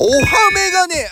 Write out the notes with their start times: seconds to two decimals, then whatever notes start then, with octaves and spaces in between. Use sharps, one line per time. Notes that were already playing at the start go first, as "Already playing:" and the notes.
0.13 G#6
0.20 D#7
0.27 C#7
0.34 A6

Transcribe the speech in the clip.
おはメガネ。